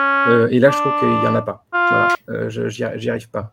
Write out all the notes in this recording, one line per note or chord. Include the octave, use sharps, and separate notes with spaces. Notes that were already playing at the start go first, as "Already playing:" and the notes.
Already playing: C#4
D4
F4